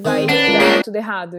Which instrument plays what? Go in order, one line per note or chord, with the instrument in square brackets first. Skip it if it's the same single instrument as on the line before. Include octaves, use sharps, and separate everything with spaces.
[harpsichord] D#3 C4
[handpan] C#4 B4 [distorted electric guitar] D4 [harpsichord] F#5
[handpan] G#3 F4 A#4
[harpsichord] A3 G#4 C#5 [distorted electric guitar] A#3 D4